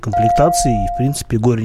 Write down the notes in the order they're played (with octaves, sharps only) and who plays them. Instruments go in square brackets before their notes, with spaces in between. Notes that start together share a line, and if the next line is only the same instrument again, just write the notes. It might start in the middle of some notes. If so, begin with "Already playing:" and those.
[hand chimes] F5